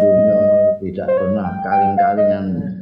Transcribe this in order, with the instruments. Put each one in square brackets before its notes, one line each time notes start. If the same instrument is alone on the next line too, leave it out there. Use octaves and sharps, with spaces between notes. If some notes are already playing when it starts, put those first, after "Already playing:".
Already playing: [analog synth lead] D#5
C5
C#5
G5
G5
F5
D#5